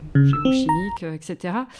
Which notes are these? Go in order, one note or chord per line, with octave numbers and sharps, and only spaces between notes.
C#3
E6
C4
A#5